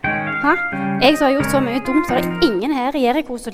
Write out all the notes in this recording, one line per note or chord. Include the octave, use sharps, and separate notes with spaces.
D#3 G#3 C#4 G5
F5
F5
C#3 G3 C#4 G5
D#5
C#3 G#3 C#4 A#4
G#4
F4
F3 C4 D#4
A#4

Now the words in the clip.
Ha? Jeg som har gjort så mye dumt, og det er ingen her i Jeriko som